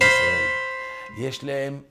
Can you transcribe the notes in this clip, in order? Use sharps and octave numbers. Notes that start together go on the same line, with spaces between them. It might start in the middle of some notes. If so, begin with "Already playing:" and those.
C5 F5 B5 C6